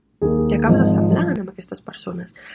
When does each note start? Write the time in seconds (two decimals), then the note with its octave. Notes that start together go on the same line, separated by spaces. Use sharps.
0.21 D#2 D#3 G#4
0.67 G#1 G#2 F3
1.11 F3